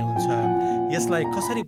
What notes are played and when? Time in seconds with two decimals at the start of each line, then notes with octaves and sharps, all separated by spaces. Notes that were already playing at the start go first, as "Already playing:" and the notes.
Already playing: A#2 F3 G#5
0.16 F3 G5
0.43 F3 F#5
0.71 A#2
0.98 A#2
1.24 A#2 A#5
1.42 B5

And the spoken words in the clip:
हुन्छ। यसलाई कसरी